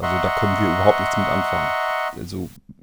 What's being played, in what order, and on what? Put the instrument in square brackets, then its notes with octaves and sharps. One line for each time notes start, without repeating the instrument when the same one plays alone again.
[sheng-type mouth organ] D#5 E5 F#5 A#5 C6 C#6